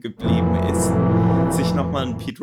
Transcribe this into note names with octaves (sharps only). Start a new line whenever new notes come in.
F1 F2 A2 E3 F#3 A#3